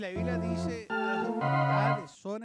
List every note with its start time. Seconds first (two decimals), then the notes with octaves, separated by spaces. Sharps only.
0.16 F2 E4
0.90 A3 G4 A5 F6
1.22 A3 A#3 F4
1.41 C#3 D#5 F5 F#5 B5 C6